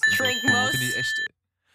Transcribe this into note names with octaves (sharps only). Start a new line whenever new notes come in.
A6
G7
A6